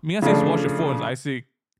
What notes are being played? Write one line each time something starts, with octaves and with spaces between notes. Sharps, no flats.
C#3 F3 A3 D4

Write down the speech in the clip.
Mingan says wash your phones. I say